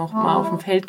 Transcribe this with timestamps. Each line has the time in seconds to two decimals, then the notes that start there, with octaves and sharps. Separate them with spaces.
0.12 A3
0.22 G3
0.43 E4